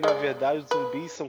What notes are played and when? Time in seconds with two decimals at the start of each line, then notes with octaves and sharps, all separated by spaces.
0.03 G#3 D5
0.71 B4